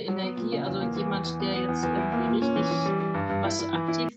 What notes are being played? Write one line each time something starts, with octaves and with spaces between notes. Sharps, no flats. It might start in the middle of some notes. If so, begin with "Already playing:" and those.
F#3
B3
A#2
C#3
E2
A#3
E3
E2
E2
B3
B3
E2
E2
E4
A#3
A#2
C#4
E3
E3
G3
G3
G2
G2
E4
E4
E3
E4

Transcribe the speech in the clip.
Energie. Also jemand, der jetzt irgendwie richtig was aktiv